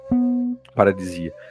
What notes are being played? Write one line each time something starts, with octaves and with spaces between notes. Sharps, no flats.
B3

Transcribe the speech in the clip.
Paralisia